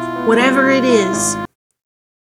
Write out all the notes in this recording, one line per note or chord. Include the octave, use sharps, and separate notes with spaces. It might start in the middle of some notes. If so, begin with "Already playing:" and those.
Already playing: B2 E4 F4
B3
G3
B2
E4
G#1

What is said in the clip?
whatever it is,